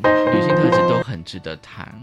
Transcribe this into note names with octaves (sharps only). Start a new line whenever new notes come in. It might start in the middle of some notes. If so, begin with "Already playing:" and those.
D#4 C5 D#5
C5
F3
C5
F3
C5